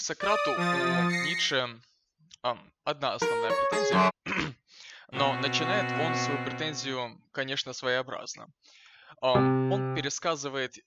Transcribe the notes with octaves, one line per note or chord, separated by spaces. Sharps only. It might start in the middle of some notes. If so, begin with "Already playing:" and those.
D5 D#6
F3 D#6 A6
A#6 C7 C#7
A#4
C#5
G#4
F#2 D3 F#3
B2 C4 F#4
C3